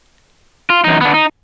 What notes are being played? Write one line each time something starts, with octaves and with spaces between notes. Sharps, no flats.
F4
F#2 D#4
B3 D4
D#4